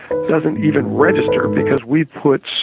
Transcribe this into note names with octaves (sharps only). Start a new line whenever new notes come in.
D#3 B4
D#3
G#2
G#2
D#3 A4
D#3
B4
G#2
A4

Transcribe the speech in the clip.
doesn't even register because we put